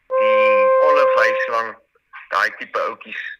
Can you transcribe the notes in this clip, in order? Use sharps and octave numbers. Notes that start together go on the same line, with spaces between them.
C5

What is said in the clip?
die olive huislang, daai tipe oudjies.